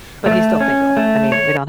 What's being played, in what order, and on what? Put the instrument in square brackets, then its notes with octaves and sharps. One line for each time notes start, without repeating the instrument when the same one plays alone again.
[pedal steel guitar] A3
C#4
A3
C#5